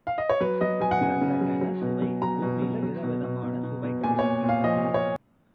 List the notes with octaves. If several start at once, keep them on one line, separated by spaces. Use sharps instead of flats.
F5
D#5
C#5
F#3 B4
F#3 D#5
F#3 G#5
F#5
C#3 G#5
C#3
F#3
F#3
B2
F#3
F#3 A#5
B2
F#3
F#3
B2
B2
B2
B2
B2
A#2 G#5
A#2 C#5
A#2 F5
F3 D#5
A#2
C#5